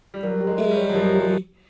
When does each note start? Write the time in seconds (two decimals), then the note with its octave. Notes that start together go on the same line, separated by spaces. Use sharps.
0.14 G3
0.23 F#3 A#4
0.41 G4
0.47 G#3
0.59 E5
0.71 G3
0.77 C#5
0.90 F#3
0.95 F3 A#4
1.13 G4